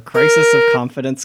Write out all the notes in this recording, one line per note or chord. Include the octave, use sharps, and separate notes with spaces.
A#4